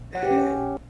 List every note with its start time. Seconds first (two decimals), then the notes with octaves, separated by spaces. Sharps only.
0.15 F#5
0.23 G4
0.31 C#4